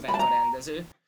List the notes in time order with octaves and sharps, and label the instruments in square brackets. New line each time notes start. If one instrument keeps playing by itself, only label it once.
[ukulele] B5
A5
A#5